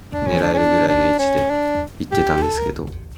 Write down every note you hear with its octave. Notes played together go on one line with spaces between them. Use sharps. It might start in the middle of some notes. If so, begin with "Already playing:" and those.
D4
C#4
D4
C#4
D4
D4
C#4
D4
G4
A4
A#4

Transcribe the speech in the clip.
狙えるぐらいの位置で行ってたんですけど、